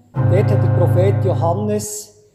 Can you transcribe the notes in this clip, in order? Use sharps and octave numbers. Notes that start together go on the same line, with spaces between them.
G#2 C3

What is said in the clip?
Dort hat der Prophet Johannes